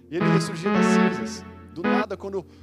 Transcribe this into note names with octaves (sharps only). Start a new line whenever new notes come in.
E3 G#3
G#3
F#3 A3
G#3 B3